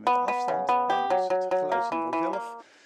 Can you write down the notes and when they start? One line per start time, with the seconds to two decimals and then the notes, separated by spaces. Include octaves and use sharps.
0.07 B3
0.28 B3
0.48 C#3
0.69 B3
0.90 G4
1.10 F#3
1.30 F#3
1.51 F#3
1.72 A#3
1.92 E3
2.13 E3
2.33 A#3